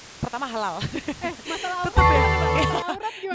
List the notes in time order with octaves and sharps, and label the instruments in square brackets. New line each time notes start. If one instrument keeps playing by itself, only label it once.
[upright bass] D#2 D3 [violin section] B3 A4 D5 [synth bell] A5 C#6 C7